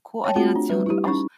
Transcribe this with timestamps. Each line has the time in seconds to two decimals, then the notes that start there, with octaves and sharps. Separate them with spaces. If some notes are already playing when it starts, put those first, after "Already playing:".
0.24 C#5 G5 A5
0.36 A3 C4 F4 F#4 G#4
0.56 D4
0.70 G3 B4
0.86 E4 G4
1.05 C#4 D#4 C#6